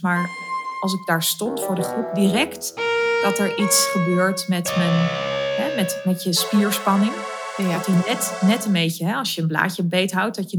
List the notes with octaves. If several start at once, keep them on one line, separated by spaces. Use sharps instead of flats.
C6
D#2
G3
B2
E3
E2
A#4
C#5
C#5 D#5
A4 C5 C#5 E5 F#5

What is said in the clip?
maar als ik daar stond voor de groep, direct dat er iets gebeurt met, mijn, hè, met, met je spierspanning. Ja. Dat die net, net een beetje, hè, als je een blaadje beet houdt, dat je